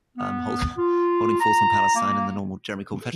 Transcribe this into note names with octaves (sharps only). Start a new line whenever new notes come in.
B3
F4
A#5
A#3